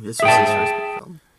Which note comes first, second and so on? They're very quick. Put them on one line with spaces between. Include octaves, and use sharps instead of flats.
E5 G#4 G5 A5